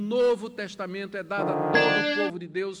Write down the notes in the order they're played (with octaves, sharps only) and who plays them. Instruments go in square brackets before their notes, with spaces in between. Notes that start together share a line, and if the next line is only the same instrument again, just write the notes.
[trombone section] D3 D#3 F3
[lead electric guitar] D4 [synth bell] G#6